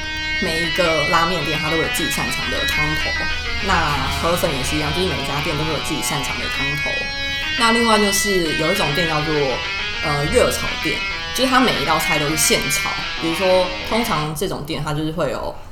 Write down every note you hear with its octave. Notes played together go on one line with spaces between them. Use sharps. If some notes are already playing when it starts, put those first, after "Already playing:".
Already playing: D#4
E4
D#4
E4
C#4
D#4
C#4
B3
C#4
D#4
E4
D#4
C#4
D#4
D#4
E4
D#4
B3
A#3
G#3
E3
D#3
C#3
B2
B2
C#3
D#3
B2
G#3
B3
C#4
D#4
E4
D#4
D#4
C#4
D#4
C#4
B3
G#3
G3
E3
G3
G#3
A#3
B3
G3
G3
E3
D#3
E3
G3
G#3
D#4
C#4
B3
A#3
G3
D#3
E3
B2
D#3
G#2
E2
G2
G2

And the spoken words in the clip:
每一个拉面店它都有自己擅长的汤头，那河粉也是一样，就是每一家店都会有自己擅长的汤头。那另外就是有一种店叫做呃热炒店，就是它每一道菜都是现炒。比如说，通常这种店它就是会有